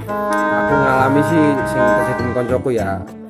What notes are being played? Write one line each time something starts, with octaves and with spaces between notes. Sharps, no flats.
G#3
D#4
G#3
A#4
G#3
D#4
G#3
D#4
G#3
G4